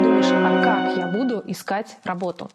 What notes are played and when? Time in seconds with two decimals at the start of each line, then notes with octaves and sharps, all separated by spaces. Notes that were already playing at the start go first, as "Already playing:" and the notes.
Already playing: F#3 C4 D#4
0.11 F#5